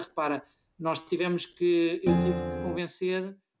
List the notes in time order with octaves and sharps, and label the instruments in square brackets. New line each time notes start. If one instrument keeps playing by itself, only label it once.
[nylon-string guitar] E2 D3 F3 [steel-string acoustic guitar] C4 G#4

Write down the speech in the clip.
Repara, nós tivemos que, eu tive que convencer